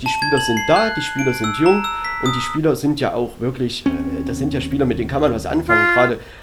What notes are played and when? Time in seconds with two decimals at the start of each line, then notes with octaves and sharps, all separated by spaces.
0.06 A5
0.22 G#6
0.37 F#7
0.57 C7
0.76 F#6
1.19 D7
1.44 E6
1.66 A#5
1.84 E6
2.04 B6
2.26 D#6
3.86 D#2 C4 C#4
5.67 F4